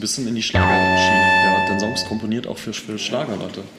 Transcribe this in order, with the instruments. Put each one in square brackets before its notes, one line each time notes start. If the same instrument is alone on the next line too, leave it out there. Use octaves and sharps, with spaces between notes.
[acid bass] F#2 [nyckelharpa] A5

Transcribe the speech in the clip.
bisschen in die Schlagerschiene. Der hat dann Songs komponiert, auch für, für Schlagerleute.